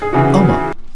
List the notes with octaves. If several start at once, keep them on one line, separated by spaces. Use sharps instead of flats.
G#4
C#3 E3 F#4